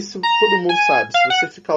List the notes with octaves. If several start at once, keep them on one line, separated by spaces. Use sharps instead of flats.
A#5
G#5
F5
F#5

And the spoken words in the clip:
se todo mundo sabe, se você ficar